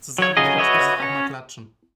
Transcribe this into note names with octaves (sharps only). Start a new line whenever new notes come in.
F#3 C#5
C#3 F#3 F4 G#4 D#5
F#4 B4 C#5 D#5 E5
C#4 C#5